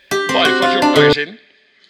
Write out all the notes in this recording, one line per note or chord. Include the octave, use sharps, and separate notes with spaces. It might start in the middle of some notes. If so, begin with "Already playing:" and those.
G4
C4
F#4
F4
D4
D3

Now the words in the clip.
bare for 14 dager siden.